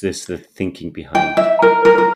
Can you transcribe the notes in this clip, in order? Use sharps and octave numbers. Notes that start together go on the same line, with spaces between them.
G5
E5
A#4
A#4
A#4